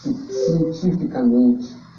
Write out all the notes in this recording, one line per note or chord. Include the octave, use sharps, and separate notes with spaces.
G4
C5
B4